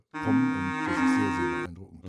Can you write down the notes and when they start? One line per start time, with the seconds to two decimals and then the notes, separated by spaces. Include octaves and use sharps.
0.14 D#3 D4
0.25 C4
0.36 D4
0.79 D#4
0.87 F3 D4
0.97 D#3 C4
1.18 D4
1.38 F4